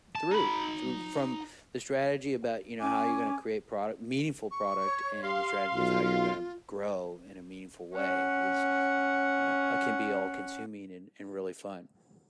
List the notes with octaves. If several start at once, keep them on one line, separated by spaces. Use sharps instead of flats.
A5
D#4 B5
C#4 G#5 D6
C#6
C#5
G4 F5 C6
B1 F4
C#4 F#5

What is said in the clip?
through through Mm-hmm. from the strategy about you know how you're going to create product meaningful product and the strategy of how you're going to grow in a meaningful way is uh, it can be all consuming and, and really fun